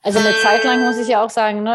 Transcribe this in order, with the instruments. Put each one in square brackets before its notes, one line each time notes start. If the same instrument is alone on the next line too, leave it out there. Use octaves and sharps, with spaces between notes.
[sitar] A3 [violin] G6